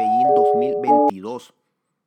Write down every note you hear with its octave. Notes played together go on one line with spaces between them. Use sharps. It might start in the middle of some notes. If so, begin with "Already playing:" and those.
Already playing: F#5
G#4 D5
D4 A4 D5 G#5